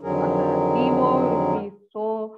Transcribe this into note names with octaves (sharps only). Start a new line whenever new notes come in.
F2 D3 D#3 F#3 G#4 A#4